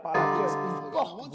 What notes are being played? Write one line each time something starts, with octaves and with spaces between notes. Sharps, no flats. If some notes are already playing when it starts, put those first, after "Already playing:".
D3 G3 D#4 F4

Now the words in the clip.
par laquelle une porte